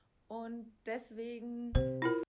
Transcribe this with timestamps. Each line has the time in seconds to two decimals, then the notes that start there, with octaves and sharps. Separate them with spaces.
1.75 C3 C5
2.02 E4 F4 A#4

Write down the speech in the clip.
Und deswegen